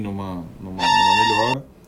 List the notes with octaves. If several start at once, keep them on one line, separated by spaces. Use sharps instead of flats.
A5 A#5 A6